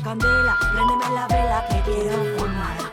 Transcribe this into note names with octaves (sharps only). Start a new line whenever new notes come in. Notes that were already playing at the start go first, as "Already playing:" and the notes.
F6
B5
F5
G#4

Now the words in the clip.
candela, préndeme la vela que quiero fumar.